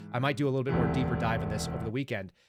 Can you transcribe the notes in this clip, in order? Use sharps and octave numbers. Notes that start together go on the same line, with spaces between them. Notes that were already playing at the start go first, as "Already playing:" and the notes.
Already playing: G#2 E3
E1 D2 C3 E3